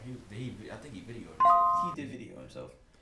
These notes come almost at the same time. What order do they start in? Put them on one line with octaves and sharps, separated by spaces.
C6 F5 D#6